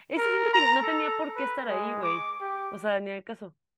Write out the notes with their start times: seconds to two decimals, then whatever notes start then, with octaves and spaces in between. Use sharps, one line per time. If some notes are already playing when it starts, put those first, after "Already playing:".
0.17 A#4
0.53 A#5
0.82 A4
1.36 B4
1.68 G#3
2.03 D6
2.41 G4